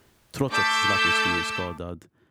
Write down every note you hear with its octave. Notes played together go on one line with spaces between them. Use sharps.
A3 A5 D6 E6 G6 B6